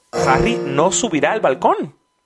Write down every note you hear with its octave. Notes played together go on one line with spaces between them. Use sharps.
A#2 D#3 F3 A#3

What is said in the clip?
Harry no subirá al balcón